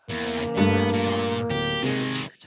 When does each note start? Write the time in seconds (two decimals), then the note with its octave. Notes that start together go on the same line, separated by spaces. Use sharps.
0.10 E2 A#3
0.57 G2 A3 B3
0.93 A#2
1.50 D1 G4
1.83 C3 D#3 G#3 G#4